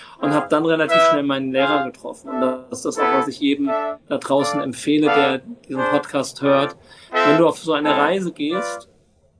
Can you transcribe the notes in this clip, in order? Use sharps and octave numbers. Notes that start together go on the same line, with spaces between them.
C4 E4 G#4 C5 F5
E4 B4 E5
F4 G#4 C5 F5
D4 A4 E5
B3 E4 A4
D4 A4 E5
D4 A4 D5 F5
B3 D4 A4 D5 F5
D4 G#4 C5
C4 F4 A4 D5
C4 F4 A4 E5
G#3 C4 E4 A4
F4 B4 D5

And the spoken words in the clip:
und habe dann relativ schnell meinen Lehrer getroffen. Und das ist das auch, was ich jedem da draußen empfehle, der diesen Podcast hört. Wenn du auf so eine Reise gehst